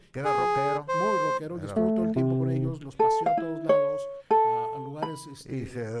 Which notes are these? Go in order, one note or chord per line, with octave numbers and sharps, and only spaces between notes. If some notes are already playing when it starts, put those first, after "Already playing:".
G#4
C5
A3
C3
A4
F5
E4
C#5
A4
B5